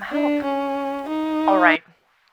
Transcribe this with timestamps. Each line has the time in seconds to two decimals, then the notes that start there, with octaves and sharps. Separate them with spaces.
0.12 D4
0.44 C#4
1.09 D#4